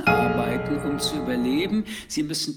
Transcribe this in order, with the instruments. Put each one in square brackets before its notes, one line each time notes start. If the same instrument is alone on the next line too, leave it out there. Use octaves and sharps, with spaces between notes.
[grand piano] F1 B1 G#4 F5 F6 D#7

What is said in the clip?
arbeiten, um zu überleben. Sie müssen